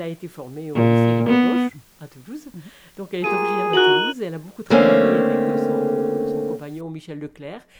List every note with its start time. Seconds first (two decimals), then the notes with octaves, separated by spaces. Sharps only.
0.74 A#2
1.30 B3
3.24 A#3 F4 G4 G#4 D#7
3.73 D#4 F4 F#4 A#4 F#6 F#7
4.70 D3 A3 A#3 C4 C#4